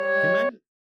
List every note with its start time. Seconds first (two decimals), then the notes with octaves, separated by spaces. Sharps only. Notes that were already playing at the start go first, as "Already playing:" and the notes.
Already playing: G3 C#5
0.10 G#3